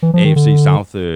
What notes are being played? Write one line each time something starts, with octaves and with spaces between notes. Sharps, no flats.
E3
F3
D#3
D3